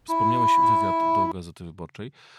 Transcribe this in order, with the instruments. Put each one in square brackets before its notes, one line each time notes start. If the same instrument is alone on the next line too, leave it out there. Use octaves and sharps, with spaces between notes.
[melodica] E4